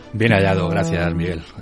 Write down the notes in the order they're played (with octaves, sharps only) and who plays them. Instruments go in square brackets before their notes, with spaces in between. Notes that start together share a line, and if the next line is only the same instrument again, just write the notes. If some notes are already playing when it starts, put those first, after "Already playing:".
[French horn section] E3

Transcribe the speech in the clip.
Bien hallado, gracias Miguel.